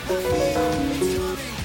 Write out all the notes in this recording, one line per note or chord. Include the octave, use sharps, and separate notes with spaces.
F#3 C#5
B4
D#2
C#5
D#2 B4
C#3
F#3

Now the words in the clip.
I feel it's coming.